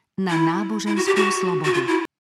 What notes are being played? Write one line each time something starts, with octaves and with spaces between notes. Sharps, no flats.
E4
E4
F#4
G4
F#4
F#4
F4
E4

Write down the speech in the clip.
na náboženskú slobodu.